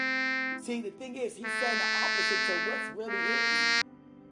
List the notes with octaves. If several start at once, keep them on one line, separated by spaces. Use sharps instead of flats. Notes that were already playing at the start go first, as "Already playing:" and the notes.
Already playing: C4
A3
A#3